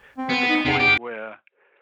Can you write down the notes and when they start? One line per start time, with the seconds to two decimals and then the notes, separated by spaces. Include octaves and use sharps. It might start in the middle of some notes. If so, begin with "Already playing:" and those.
0.18 C4
0.29 B3
0.48 D#4
0.65 E2 C3
0.80 G4